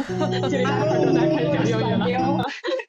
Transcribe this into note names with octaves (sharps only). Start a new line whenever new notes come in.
B2 F#3 F#4
F#4
G#4
B2 F#3
G#4
E4
C#3 E3 E4
F#4
E4
C#3 E3 E4
D#4
B2 F#3
A2 F#3
B2 F#3 E4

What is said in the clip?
接了一大串之后，大家开始讲英语了。